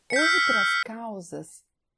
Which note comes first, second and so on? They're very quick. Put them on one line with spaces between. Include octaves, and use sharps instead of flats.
C#7 B6 G6 F6 E6